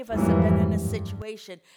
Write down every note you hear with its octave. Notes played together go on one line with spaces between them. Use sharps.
F2 G#2 E3 F#3 G3 A#3
G2